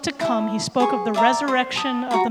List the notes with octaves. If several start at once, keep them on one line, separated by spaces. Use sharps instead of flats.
E4 A4
G#4 C#6
D5 E5 A#5
C5
A5 D#6
F#4 A#5 B5